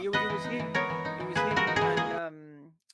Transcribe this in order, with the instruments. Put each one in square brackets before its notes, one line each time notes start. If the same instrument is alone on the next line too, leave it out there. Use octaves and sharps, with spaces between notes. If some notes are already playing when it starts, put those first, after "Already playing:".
[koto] B3 B4 D#5
E3
D#4
E3
B3 A#4 C#5
E3
D#4
E3
A#3 G#4 B4
E3
F#4 A#4
D#4
G#4
E3
A#3 G#4